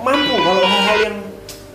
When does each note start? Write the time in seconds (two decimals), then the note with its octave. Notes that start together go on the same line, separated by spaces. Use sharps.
0.14 B4
0.38 B4
0.63 A#4
0.87 B4